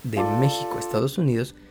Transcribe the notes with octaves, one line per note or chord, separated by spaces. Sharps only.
F4 A4 D5